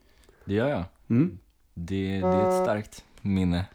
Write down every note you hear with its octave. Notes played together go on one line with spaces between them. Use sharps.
F#3